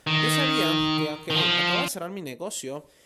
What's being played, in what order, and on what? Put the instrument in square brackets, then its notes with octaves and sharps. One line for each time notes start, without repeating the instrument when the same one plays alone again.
[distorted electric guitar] D#3
D#3
F3